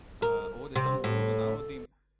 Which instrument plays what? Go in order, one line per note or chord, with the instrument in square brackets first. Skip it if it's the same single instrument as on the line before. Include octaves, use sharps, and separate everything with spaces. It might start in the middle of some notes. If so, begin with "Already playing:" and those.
[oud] A#4
C3
A2